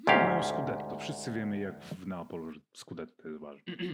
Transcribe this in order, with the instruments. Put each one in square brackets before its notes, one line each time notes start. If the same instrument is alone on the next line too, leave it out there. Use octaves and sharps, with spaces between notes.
[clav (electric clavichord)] D2 G#2 C#4 G4 F5